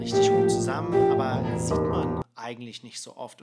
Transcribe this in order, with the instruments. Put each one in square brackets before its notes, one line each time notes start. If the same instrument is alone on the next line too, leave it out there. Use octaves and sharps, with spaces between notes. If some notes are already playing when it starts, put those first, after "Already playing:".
Already playing: [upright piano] A#1 A#3
[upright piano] A2 [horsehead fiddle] G4
[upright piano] F3
A#1
F3
[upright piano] A#1 [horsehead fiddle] G4
[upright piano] A2
E1
E1
D#2
D#2